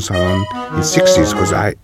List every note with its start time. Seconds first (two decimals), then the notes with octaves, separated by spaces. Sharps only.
0.12 D#5
0.26 B5
0.53 B3
0.70 D#3
0.91 F#3
1.13 G#2
1.33 G#4
1.46 E3